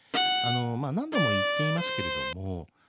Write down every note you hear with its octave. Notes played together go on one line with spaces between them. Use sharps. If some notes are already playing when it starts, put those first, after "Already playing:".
F#5
D5
C5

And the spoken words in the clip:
あの、まあ何度も言っていますけれども、